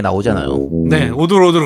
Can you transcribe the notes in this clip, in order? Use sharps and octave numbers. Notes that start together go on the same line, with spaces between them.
C#2
E2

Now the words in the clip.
나오잖아요. 네. 오들오들